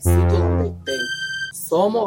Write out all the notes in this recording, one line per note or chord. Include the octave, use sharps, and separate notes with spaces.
F2
G6